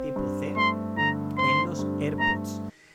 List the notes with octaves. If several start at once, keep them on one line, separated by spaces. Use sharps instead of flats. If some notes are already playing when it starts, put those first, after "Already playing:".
Already playing: C4
G2
A3 C6
D3 A#5
C4 C6
G2
A3 A#5